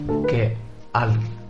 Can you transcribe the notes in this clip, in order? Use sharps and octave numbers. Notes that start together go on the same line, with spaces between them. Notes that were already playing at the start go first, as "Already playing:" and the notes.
Already playing: D3
D2 A4
B4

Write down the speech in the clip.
que, al